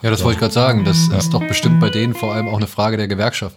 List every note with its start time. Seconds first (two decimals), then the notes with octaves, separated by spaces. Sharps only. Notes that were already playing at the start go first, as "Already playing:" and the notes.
0.21 A3
0.57 A#2
0.80 E3
1.11 E3
1.41 D#4
1.63 E3
1.84 B4
2.15 F4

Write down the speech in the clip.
Ja, das ja. wollte ich gerade sagen. Das ja. ist doch bestimmt bei denen vor allem auch eine Frage der Gewerkschaft.